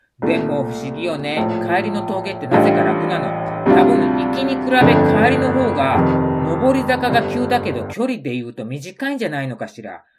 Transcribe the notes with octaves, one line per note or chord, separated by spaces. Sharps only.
C2 A#2 A3
A#1 A2 F3
A1 A2 G3 D4 F4
D2 C3 G3 D4 F4
G1 F2 D3 A3 D4
F1 F2 C3 D#3
G1 G2 D3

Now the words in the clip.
でも不思議よね。帰りの峠ってなぜか楽なの。多分、行きに比べ帰りの方が、上り坂が急だけど距離で言うと短いんじゃないのかしら。